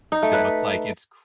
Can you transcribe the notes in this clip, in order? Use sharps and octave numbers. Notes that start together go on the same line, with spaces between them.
D#4
A3
B4